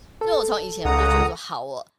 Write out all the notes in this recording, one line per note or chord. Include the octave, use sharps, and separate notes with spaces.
A4
C#2 F#5 A#5 D#6